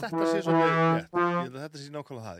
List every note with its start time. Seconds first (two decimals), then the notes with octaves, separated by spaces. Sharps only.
0.12 E3
0.46 E3
1.15 F3